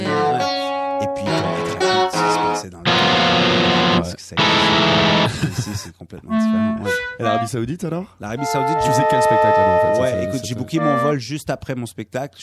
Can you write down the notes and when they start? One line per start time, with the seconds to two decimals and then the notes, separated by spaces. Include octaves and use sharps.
0.05 D3
0.40 C#4
1.26 D#2 F#3 C#4
1.44 E2
1.80 F#3 C#4 F#4
2.13 E2 G#2
2.87 F3 F#3 A#3 B3 F4
4.39 E3 G#3 A3 D#4 E4
6.30 A3
6.86 B4
7.23 A#3
8.39 A4 F5
8.80 D#5
10.78 A#3 D5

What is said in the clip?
euh, Ouais. Et puis ils, te racontent ce qui se passait dans le temps euh, et ils pensent Ouais. que ça existe encore. Ici, c'est complètement différent. Ouais. Et l'Arabie Saoudite, alors? L'Arabie Saoudite, Tu sais quel spectacle là-bas, en fait? Ouais, ça- écoute, j'ai booké mon vol juste après mon spectacle.